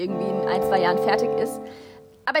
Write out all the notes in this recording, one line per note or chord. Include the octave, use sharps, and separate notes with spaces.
D3 A3 C4